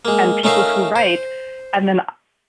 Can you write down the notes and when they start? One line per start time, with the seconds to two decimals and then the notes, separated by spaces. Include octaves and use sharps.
0.05 G#3 A#3
0.43 A3 C#4 D#4 A#4 E5 F5
0.96 C5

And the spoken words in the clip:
and people who write. And then,